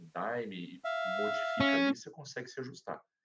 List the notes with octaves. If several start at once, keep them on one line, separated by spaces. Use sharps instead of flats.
E5 F5
C#4